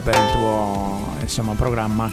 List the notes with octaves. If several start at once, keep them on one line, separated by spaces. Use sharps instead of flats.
C3 A4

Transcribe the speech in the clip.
per il tuo insomma, programma